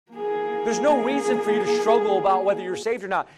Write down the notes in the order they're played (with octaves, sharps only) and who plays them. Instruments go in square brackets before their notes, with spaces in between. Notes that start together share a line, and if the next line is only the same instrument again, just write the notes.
[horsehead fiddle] A#3 G#4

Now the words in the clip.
There's no reason for you to struggle about whether you're saved or not.